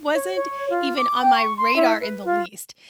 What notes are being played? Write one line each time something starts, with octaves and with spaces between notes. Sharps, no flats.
C#5
C#5
F4
D6
G5
C#6
C6
E4
B4
F4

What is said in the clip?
wasn't even on my radar in the least.